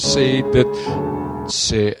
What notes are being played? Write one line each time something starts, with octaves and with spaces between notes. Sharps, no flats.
D2 C#3 G#3 C#4
G#4
E1 D2 C#3 F#3 A4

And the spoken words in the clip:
sê, dit sê